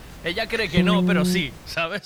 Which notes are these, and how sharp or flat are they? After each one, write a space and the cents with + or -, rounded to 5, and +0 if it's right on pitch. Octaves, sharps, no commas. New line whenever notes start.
F#3 -45